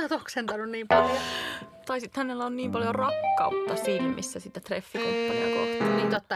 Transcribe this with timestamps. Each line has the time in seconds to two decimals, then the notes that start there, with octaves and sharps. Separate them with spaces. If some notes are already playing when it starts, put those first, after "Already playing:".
0.91 E2 B3 E5 C6
2.63 G2
2.79 G#2
3.09 D#5
3.24 G5
3.51 G4
3.67 A3
3.85 C5
3.99 C4
4.95 A#3
5.80 C3 E3 G#3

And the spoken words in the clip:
oot oksentanut niin paljon. Tai sitten hänellä on niin paljon rakkautta silmissä sitä treffikumppania kohtaan. Niin totta,